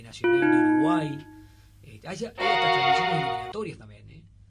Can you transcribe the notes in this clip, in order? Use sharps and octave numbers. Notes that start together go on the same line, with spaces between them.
F4
D#4
F#4 A#4 F5 F#5 D#6